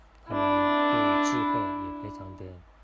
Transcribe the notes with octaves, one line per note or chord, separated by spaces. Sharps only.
D4 E4